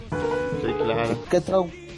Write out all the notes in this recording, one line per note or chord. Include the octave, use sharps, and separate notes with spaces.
D2 B4
A#4
B4
D3
G#4
A4
D2 A#4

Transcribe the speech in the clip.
Sí, claro. ¿Qué, trauma,